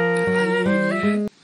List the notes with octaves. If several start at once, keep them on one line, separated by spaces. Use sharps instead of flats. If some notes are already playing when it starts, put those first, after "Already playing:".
Already playing: F3 A#4
F#3
G3 C5
E5
G#3